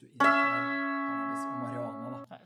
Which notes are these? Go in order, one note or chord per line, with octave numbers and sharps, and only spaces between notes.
C#4 E5